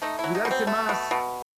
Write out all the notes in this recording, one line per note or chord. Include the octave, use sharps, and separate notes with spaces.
A3 D#4
F#3 E4
D#4
B2
C4
A3
B2
B2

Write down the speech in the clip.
cuidarse más